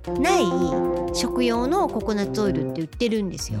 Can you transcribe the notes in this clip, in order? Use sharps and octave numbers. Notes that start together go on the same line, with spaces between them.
F3
F4
C4
F3
F3
F3
E4
F3
G3
G3
C3
C3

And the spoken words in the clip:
ない食用のココナッツオイルって売ってるんですうよ。